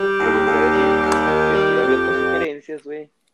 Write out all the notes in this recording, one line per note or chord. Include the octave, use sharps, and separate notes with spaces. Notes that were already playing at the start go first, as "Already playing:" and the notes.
Already playing: G3 G4
D#2
D#2
G3
D#2
D#3
G3
F2
F2